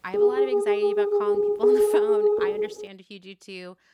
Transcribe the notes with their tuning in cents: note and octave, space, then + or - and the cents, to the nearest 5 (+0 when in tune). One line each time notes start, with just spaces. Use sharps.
G#4 -20
G#4 +15